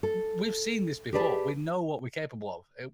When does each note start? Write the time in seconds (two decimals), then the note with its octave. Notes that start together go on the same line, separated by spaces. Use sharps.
0.03 A4
1.13 G4 G#4 B4 D5 G#5 A5